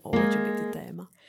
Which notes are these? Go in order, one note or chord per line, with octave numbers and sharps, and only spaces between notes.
G#3 A#3